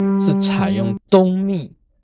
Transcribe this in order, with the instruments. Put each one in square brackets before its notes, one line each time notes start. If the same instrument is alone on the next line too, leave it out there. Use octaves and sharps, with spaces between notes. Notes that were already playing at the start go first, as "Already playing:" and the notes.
Already playing: [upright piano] G3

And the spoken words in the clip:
是采用东密